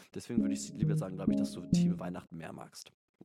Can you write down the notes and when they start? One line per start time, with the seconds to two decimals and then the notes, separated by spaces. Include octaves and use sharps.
0.37 G#3 C#4
0.82 D#3
1.27 G#3 C#4
1.72 F3